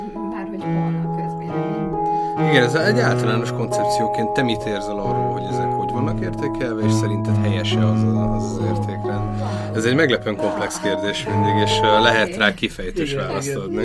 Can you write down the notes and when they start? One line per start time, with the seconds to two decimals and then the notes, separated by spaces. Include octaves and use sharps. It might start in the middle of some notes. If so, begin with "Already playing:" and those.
Already playing: G#4
0.15 E4
0.60 E3 C#4
1.04 G#4
1.49 D#3 E4
1.93 G#4
2.37 D#3 G#3
2.82 B2 C#5
3.26 C#5
3.71 G#3
4.16 G#4
4.61 C#5
5.04 B2 G#4
5.49 B2 G#4
5.93 A2 E4
6.38 E4
6.82 A2 E4
7.27 G#2 E5
7.71 A2 F#4
8.15 G#3
8.60 G#2 C#4
9.04 G#2 F#4
9.48 D#5
9.93 D#5
10.38 D#4
10.83 D#4
11.26 G#2 A3
11.71 A4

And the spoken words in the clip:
Már hogy hol a közvélemény? Igen, ez egy általános koncepcióként. Te mit érzel arról, hogy ezek hogy vannak értékelve, és szerinted helyese az a, az, az értékrend? Wow. Ez egy meglepően komplex wow. kérdés mindig, és okay. lehet rá kifejtős választ adni.